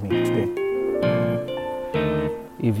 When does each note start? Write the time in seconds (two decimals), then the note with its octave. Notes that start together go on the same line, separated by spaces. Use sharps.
0.11 A#2 F3 C4 D#4 F4
0.57 G4
1.02 C2 A#2 F3 A#3 D5
1.48 C5
1.94 D#2 D3 A3 D#4 A#4